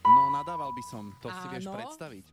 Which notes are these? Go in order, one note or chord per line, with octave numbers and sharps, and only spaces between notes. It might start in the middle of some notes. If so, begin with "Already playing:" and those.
B5